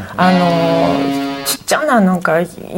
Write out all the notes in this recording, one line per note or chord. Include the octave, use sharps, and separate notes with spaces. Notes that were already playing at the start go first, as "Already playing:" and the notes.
C#4 F5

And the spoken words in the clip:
あのちっちゃななんか